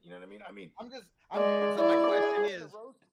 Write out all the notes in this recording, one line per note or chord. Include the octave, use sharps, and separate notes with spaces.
G#3 D5
E4 D5
G#4